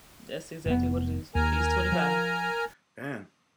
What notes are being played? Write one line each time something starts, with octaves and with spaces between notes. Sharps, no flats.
F1 B3
D#2 A#4 G#5 A#5
F3